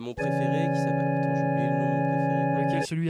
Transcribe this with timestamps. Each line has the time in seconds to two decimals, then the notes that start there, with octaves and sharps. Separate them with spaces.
0.19 C#3 E3 C#4 C#5 D5 G#5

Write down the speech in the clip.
mon préféré qui s'appelle. Attends, j'ai oublié le nom de mon préféré. Quoi. Lequel celui